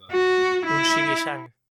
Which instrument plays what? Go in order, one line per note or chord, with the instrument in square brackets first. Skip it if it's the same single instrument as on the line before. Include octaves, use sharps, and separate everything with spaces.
[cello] F#4
E4